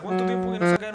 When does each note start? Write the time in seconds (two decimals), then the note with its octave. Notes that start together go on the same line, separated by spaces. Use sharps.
0.09 F#3
0.61 F3